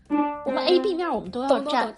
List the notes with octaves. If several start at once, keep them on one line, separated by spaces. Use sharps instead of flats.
D4
C4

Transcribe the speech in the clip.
我们 A、B 面我们都要站。